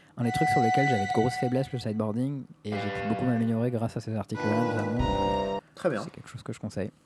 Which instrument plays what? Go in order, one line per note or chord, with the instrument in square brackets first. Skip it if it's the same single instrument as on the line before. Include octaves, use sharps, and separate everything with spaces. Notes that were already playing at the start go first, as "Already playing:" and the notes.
[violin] F#5 B6
[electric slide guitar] G4 B4 F5
[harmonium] A#2 D#3 D4 [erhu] B4
[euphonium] G2 [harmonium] C3 [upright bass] C#4 D4 [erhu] A#5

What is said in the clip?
un des trucs sur lesquels j'avais de grosses faiblesses le sideboarding et j'ai pu beaucoup m'améliorer grâce à ces articles-là notamment donc euh, Très bien, c'est quelque chose que je conseille.